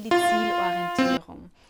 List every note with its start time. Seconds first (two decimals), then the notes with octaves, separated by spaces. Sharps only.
0.11 F4
0.98 C4